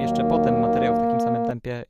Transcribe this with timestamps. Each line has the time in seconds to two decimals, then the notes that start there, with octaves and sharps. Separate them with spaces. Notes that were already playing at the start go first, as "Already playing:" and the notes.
Already playing: D#2 D#3 F#3 A#3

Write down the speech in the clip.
jeszcze potem materiał w takim samym tempie